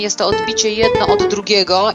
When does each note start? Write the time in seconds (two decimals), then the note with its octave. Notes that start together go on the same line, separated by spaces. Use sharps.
0.32 A4
0.83 B4
0.95 A4
1.08 G#4
1.20 F#4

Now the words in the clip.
jest to odbicie jedno od drugiego